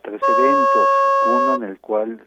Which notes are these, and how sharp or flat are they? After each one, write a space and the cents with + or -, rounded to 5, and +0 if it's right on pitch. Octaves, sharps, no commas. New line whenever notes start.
C#5 -20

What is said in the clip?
tres eventos, uno en el cual